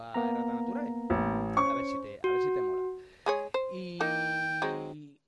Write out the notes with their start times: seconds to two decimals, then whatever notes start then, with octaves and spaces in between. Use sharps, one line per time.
0.14 A#3 B3 A#5
1.10 A1
1.57 C#4 C5 C#6
2.24 F#4
3.26 G#3 G#4 C#5
3.54 C5
4.00 A#3 D#4 G5
4.62 F#3 G#3 C4